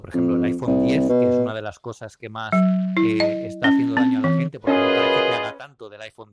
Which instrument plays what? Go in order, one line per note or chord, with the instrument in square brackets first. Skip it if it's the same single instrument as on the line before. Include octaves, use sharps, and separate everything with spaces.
[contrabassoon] F2
C2
B2
[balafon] F#3
E4
D#5
C#4
C4
E3
[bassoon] F#2 [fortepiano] C#4 [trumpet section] F4 G#4 D#5 [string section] B4